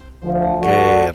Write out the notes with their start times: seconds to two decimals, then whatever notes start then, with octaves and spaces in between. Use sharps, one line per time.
0.22 D2 F3
0.61 F#4 A4 D5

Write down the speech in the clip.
que